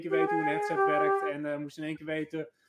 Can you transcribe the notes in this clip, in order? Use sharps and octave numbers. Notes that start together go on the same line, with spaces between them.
G4
G#4
G4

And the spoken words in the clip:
keer weten hoe een headset werkt en uh, moest in één keer weten